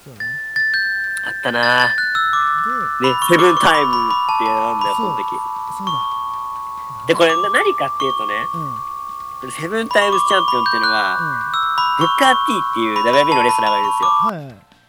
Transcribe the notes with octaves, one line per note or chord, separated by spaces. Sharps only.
A6
A6
G6
A6
A6
F#6
E6
D6
B5
C#6
D6
C#6
B5
B5
B5
A5
A5
B5
C#6
D6
C#6
B5
C#6
D6
C#6
B5
G6
F#6
E6
B5
C#6
C#6
B5
B5
A5
B5
B5
C#6
D6